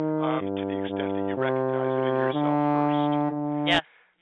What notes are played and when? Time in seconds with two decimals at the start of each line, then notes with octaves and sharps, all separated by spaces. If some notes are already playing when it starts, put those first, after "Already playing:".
Already playing: D#3
0.40 G2
0.89 G2
1.37 C3
2.34 D3
3.31 D3